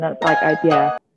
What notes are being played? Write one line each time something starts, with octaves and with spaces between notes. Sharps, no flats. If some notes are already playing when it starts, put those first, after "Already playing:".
Already playing: C3
A#5
G#3 F5 G#5
A#3 D#5 F#5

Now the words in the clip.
That's like, I yeah.